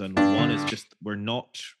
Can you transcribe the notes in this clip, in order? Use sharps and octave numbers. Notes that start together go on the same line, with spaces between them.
G2 D4
D3